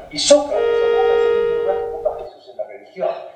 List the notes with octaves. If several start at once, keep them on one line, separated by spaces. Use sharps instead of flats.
G#4 A#4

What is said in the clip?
Y Sócrates ocupa ese mismo lugar que ocupa Jesús en la religión.